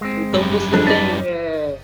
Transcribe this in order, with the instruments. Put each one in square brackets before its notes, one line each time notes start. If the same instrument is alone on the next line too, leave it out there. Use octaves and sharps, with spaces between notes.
[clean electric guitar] G#3 C4
[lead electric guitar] F#2 G3
[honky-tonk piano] D3 F3 G#3 [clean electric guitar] D4
[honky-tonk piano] C#4 D#4 D5 [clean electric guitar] B4 A5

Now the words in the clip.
Então você tem é,